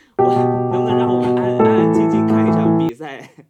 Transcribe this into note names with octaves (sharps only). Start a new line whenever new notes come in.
B2 G4
B2
B2
B2
B2
B2
B2
B2
A2 A4
E3
E3
A2
A2
E3
E3